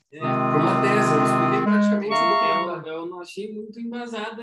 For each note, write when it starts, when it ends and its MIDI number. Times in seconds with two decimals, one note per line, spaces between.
0.22 1.61 48
0.22 1.61 51
0.22 1.61 56
0.22 1.61 60
0.22 1.61 65
0.22 1.61 87
1.66 1.97 56
2.11 2.63 76
2.11 2.63 77
2.11 2.63 82
2.11 2.63 85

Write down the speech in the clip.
É. Foi uma tese, eu expliquei praticamente eu, o documentário. Eu, eu, não achei muito embasada.